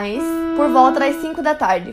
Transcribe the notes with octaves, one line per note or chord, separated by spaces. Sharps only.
E4